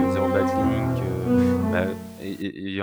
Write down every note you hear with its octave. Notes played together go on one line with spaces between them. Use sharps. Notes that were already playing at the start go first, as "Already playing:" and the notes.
Already playing: F#2 C4
E2 B2
F#2 B3
A3